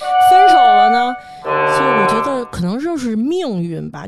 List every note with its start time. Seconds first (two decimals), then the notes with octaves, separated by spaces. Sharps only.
0.02 D5 F#5
1.44 D#2 B2 D3